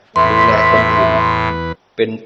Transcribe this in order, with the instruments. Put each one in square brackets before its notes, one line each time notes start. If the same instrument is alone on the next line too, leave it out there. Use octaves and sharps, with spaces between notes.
[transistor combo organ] E2 B4 [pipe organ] A2 [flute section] E5 [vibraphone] C6